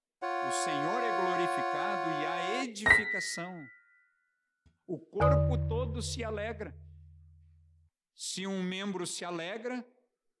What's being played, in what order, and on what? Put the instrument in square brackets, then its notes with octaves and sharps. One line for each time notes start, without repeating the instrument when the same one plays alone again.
[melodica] F4 C#5 F#5
[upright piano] A#6 B6
[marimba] E2 D3 D5 D#6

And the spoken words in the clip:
o Senhor é glorificado e há edificação. O corpo todo se alegra. Se um membro se alegra,